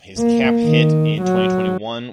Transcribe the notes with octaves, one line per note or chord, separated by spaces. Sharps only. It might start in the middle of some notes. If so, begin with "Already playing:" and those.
A#3
D#3
F#3